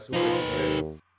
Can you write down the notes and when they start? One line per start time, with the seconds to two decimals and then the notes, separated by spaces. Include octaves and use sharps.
0.13 F3 D#4 B4
0.46 D#2